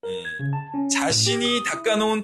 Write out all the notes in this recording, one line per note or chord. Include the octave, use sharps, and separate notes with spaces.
A#4
G#6
C#3
A5
C#4
A2
G4
D#6
E4